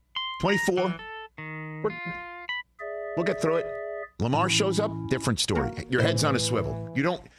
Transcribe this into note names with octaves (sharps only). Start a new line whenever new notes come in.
C6
A#5
E3
A4
D#3
F4
B5
G#4 D5 E5
A2 E3 C#4 E4
A#3 F#4 A#4
A2 E3 E4 C5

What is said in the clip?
24. We're, we'll get through it. Lamar shows up, different story. Your head's on a swivel. You don't